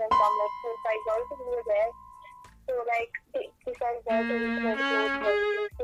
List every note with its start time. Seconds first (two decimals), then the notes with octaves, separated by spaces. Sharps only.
0.11 B5 C6
4.09 A#3
4.76 C#4
5.23 G#4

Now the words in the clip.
and come like four, five girls we were there. So like they besides their traditional clothes